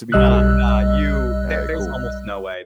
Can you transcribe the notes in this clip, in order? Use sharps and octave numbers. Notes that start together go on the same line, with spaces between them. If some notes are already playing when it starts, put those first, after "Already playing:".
B1 G3 D#5 E6 F#6